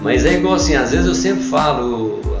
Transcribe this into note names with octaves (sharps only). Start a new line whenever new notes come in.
D4
C4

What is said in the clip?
Mas é igual assim, às vezes eu sempre falo